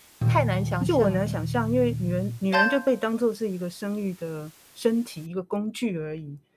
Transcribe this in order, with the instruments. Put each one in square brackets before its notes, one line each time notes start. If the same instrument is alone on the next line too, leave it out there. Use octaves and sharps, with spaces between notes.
[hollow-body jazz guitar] D#2 [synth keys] A#2
[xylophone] C#5 F5 A5 C6 G6 A6